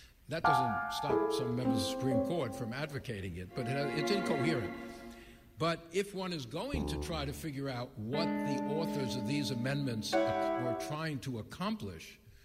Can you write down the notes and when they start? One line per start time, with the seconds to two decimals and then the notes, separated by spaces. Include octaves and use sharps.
0.44 F5 F#5 G#5 A5 D6 F6
1.09 E4 G#4 A4
1.65 C4
2.11 C4 C#5
3.52 A#3 C#4 F4 F5 B6
6.74 D2
8.13 G#3 D4
10.12 E4 G4 C#5 F#5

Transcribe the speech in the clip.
That doesn't stop some members of the Supreme Court from advocating it, but it's incoherent. But if one is going to try to figure out what the authors of these amendments uh, were trying to accomplish,